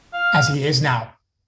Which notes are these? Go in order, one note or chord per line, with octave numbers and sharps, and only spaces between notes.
F5